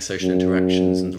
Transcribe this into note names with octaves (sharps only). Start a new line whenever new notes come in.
F#2